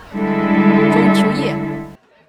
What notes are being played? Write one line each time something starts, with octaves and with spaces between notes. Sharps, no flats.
D3 G3 G#3 E4 A4